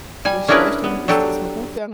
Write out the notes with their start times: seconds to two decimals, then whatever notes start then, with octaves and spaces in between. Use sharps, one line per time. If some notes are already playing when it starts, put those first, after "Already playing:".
0.25 G3 G#5
0.48 C#4 D4 E4 G#4 A#4 B4
0.84 B3
1.08 F#3 D4 G4 A4